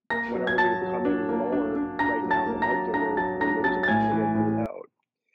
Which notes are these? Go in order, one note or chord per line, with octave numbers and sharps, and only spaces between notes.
A#3 A#5 A#6
F#3
G#6
F#3 A5 A6
F#3
D4
A#3
D4
D4
D4 A#5 A#6
F#3
A5 A6
A#3
A#5 A#6
F#3
D4 A#5 A#6
F#3 A5 A6
D4 A#5 A#6
F#3 A5 A6
A6
A2 G#5 G#6
E3
A2